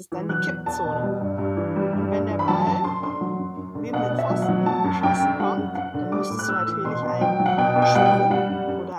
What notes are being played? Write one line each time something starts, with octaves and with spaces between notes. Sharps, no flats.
E3
F#3 F#6
E2
E2 A5
B2
G3
G2
G2
E3
G3
G2
G2
E3
B5
F#3 A5
F#2 A5
F#2 C6
D3 C6
F#3 C6
F#2
F#2
D3
B2 F#5
B2
E5
F#3
F#5
F#3
F#3 A5
F#2
F#2 G5
D3
G3 F#5
F#2
F#2 F#5
D3
G3 D6
A2
F#6
A2 E6
E3
B2 C6
B2
F#3 G5
F#3
F#5
B2 G5
B2
G5
G3 F#5
G5
G3
G3 F#5
F#2
F#2